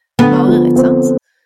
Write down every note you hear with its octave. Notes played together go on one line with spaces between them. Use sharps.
D3 B3
F3
C4